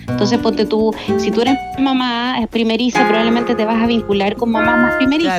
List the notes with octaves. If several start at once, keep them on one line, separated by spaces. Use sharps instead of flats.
B2
D4
A3 G4
F#5
F3 G#3 G#5
D#4 F4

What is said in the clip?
Entonces, ponte tú, si tú eres mamá eh, primeriza, probablemente te vas a vincular con mamás más primerizas.